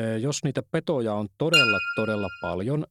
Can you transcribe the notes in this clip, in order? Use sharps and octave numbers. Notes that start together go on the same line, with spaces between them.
F6 D#7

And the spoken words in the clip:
jos niitä petoja on todella, todella paljon,